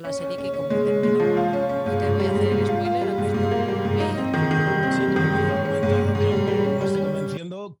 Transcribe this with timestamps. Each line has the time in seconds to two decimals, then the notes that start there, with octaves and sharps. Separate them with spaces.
0.05 C#4
0.21 C#4
0.38 C#4
0.54 C#4
0.70 G#3
0.87 C#4
1.03 G#3
1.20 F3
1.37 F4
1.53 C#4
1.69 C#4
1.86 G#2
2.03 G#2
2.20 G3
2.35 G#2
2.52 G#2
2.69 F4
2.85 F4
3.01 G3
3.18 G#2
3.34 G#2
3.51 A#3
3.68 G3
3.85 G#2
4.00 D#4
4.18 C4
4.34 D#3
4.51 D#3
4.67 G3
4.83 C4
5.00 G3
5.16 D#3
5.33 G#2
5.49 C#4
5.65 C#4
5.83 G#2
5.99 G#2
6.15 G#2
6.32 G3
6.48 G3
6.64 C#4
6.81 G3
6.97 C#4